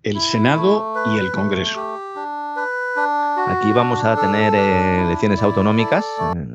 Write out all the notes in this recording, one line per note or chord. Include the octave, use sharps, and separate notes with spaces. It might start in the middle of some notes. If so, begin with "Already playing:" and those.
E4
A3
B4
A3
G4
D4
B4
D4
F#4
D4
A4
D4
E4
D5
A4
A3